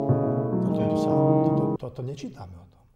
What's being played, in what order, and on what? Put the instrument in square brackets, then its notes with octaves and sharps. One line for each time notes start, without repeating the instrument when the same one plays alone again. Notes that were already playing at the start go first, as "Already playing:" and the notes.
Already playing: [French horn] C#3 [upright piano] A3 E4
[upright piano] B2
E4
A3
F#3
[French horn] D#3 [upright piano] G#3
[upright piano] G#3
G#3
C#3
E3
E3
G#3